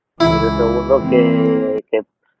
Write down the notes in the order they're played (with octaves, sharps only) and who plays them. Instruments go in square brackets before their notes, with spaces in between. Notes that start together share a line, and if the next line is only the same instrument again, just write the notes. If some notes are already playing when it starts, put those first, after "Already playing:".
[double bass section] C#2 E3 [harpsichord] E4
[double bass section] E3 A#3 C4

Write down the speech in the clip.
y lo segundo que, que,